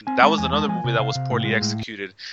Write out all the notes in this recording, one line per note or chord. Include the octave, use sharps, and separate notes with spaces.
C4 G#5
G#3 A5
E2 G#5
G#3 A5
F3 G#5
C3
C3 F5
C3
A2
G#3
A2